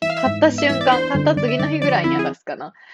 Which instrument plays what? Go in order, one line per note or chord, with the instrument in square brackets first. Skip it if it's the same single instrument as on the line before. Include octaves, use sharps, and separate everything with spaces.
[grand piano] E3 [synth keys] E5
[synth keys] F5
E5
[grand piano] G#2
B3
[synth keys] E5
[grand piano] E3 [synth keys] E5
[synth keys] D5
B4
[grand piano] D4 [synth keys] C5
[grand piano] D3
[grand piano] D3 [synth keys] D5
[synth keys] E5
[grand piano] D3 [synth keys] D5
[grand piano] F3 [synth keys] D5
[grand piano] C4 [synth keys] E4
[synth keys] G#4